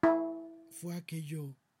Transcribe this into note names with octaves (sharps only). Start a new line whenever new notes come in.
E4